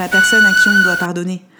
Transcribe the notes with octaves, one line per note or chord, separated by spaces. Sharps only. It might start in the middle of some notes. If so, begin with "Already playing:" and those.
F#6